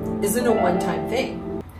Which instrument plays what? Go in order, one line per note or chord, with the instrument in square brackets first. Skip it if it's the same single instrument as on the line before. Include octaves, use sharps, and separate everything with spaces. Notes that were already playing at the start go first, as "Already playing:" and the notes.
Already playing: [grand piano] A2 F3 A3 D4 G4
[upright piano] D5
E5
F5
[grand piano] F3 A3 E4 G4 [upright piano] E5 G5
[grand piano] F3 A3 E4 G4